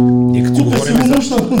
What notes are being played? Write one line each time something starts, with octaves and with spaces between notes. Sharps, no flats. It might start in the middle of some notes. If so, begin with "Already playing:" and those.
Already playing: B2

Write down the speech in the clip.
Ние като говорим го за, нужно.